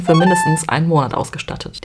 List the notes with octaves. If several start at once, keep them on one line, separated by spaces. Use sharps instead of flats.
F5
C#6
G5
A5